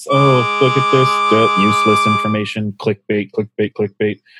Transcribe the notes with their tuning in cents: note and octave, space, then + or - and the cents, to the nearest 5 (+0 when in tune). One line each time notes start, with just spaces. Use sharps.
G#3 -5 D6 +0